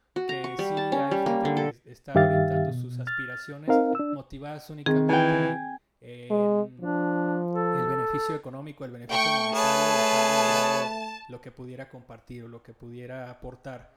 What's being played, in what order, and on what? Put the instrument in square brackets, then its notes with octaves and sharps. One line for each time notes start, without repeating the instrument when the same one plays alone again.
[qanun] F#4
A#5
C#6
G3
A5
C#4
G3
A#3
D3
A4
[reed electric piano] G2 D#3 G4 E5 F5 A6
B2
F6 A6
C4 D#4 A#4 F5
D4 E6
[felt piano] D#3 [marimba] C4 G#4
[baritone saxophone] E3 [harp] G5 G#5
[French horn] G#3
[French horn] F3 [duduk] D4
[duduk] A4
[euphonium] A3 [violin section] G5 C#6
[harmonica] G#4 B4 [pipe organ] C#5 [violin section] A5